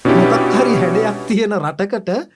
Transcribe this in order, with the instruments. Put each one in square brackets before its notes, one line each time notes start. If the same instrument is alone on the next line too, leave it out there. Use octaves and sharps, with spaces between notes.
[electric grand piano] B2 C#4 D4 E4 G4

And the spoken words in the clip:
මොකක් හරි හැඩයක් තියෙන රටකට